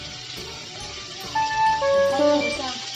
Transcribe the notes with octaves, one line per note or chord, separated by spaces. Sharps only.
A5
A5
C#5
D4
D7